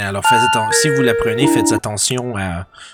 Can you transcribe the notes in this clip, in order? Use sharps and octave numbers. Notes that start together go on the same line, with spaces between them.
A5 F6 F#6
A#4 G#6 A#6
D4 E4 A#5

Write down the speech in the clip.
Alors faites atten- si vous la prenez, faites attention à